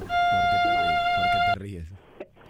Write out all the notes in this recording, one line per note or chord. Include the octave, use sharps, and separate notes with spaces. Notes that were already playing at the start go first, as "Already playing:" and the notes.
F5